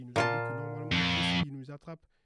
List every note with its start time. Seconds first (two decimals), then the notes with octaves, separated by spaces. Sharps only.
0.16 A#2 F4 A5
0.92 F2